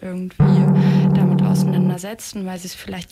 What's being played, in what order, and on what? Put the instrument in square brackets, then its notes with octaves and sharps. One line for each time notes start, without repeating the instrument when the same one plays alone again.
[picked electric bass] D3 F#3 G3